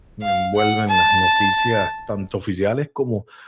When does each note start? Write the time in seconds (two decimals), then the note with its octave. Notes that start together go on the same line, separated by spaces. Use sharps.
0.22 F5
0.56 F#5
0.88 A5